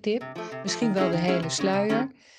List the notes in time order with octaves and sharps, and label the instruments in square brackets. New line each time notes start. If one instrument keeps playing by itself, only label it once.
[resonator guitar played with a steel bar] C3
F3 A3
C3
F3 A3
D#3
G#3 C#4 E4 G#4
D#3
G#3 C#4 E4 G#4
C3
D#3 G#3 C#4
C3
D#3 G#3 C#4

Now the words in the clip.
tip, misschien wel de hele sluier,